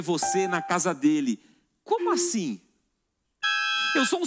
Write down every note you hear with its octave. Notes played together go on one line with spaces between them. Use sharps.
G5
F4
G#5 E6 G6 G#6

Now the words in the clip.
você na casa dele. Como assim? Eu sou um